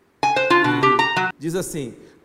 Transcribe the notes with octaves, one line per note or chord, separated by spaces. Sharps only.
G#5
C5
F4
B2
G4
A#5
F#3